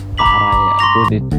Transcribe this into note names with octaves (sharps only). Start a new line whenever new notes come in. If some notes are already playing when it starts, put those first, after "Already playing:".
A#5 B5 D6 B6 F#7
C6 C#6 A#6 F7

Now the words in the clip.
Parah ya gue di